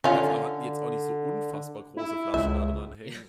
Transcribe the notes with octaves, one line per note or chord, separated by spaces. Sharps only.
D3 C#4 F4
E4
C#2 E5